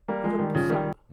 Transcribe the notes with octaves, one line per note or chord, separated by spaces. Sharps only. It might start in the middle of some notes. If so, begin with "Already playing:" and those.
G3 A#3
F3 G#3
D#3 G3
C#3 F3
D#3 G3